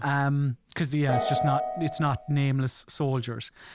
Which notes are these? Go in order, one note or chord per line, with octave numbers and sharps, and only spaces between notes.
D#5 E5 F#5